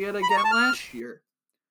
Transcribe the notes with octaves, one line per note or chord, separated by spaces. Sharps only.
B5
A#5
C#6
A5
F6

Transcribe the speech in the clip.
it again last year.